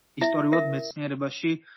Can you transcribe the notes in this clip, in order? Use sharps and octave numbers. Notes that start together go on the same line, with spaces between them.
E4 E5
A#4 E5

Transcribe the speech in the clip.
ისტორიულად მეცნიერებაში